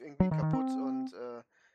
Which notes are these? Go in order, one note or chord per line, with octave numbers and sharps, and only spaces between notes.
F#3
D#3
D#3
C4